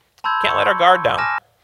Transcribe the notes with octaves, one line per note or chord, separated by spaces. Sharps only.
A5 B5 C6 E6 G6 G#6
C6 C#6 C#7
G#5 A5 D6 F6 A#6 E7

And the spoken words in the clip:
Can't let our guard down.